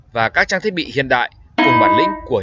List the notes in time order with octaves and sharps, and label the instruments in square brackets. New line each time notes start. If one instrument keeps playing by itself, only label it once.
[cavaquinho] D#4 E4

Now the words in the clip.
và các trang thiết bị hiện đại cùng bản lĩnh của